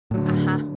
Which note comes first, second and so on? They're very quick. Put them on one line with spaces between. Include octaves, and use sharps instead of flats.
A2 F#3 D3